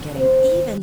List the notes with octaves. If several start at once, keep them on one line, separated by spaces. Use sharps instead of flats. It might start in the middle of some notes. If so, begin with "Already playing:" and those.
C5